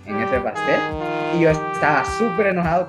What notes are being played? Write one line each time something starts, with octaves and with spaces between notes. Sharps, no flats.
G3 G4
D#3 G#4
F4
G4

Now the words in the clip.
en ese pastel. Y yo estaba súper enojado